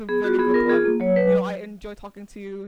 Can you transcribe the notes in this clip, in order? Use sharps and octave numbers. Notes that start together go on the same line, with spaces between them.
B3 G#4
F4 F#4
B3 G#4
F4 A#4
F4 G#4
A#3
F#3 C#5
F#3 B4